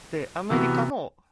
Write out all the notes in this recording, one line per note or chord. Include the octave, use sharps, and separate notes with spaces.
C3 E3 B3 F#4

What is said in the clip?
で、アメリカの、